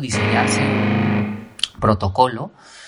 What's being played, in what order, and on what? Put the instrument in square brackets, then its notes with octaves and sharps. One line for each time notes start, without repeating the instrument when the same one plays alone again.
[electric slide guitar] G#2 G#3 A#3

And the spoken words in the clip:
diseñarse un protocolo